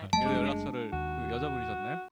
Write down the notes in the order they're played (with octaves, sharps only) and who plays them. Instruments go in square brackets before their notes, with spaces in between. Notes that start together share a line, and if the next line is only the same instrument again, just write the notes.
[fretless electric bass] F#1 F#3 A3 [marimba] G#3 D#5 [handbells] A5
[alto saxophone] G#3 [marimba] D4
[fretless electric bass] D#2 [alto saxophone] F#4